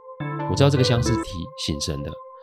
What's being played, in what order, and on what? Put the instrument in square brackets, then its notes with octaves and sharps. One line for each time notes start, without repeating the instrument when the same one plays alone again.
[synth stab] D3 [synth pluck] E4 A4
[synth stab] D4
G2
[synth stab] D3 [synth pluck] G4 B4
[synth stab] D2
[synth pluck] E4 A4